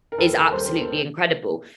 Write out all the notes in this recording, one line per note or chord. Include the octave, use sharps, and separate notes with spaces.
A#4
D#2 A4 B4
G3 A#4 C5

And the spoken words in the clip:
is absolutely incredible.